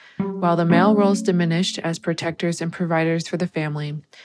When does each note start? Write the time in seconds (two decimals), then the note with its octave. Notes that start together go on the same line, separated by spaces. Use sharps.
0.19 F#3 G3
0.70 F#3 A3 C#4